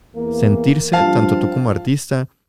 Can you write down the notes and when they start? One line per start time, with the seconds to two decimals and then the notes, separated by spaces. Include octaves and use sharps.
0.14 E2 E3 A#3
0.93 G2 F3 C4 F4 F5 A5